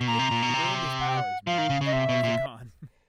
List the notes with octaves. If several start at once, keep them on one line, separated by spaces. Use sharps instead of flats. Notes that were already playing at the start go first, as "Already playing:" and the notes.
B2
A#2 A#5
C3
A#2
B2
C3
F#5
G5
F#5
F3 F5
D#3
C#3
C#3
D#5
C3 E5
B2
A#2